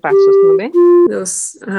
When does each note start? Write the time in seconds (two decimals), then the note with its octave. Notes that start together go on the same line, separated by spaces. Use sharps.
0.10 G4
0.74 F4